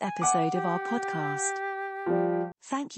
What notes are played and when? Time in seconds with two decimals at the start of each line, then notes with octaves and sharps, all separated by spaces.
0.01 G#5
0.21 F#5 D6
0.52 G4
2.06 F3 G3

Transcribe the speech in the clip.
episode of our podcast. Thank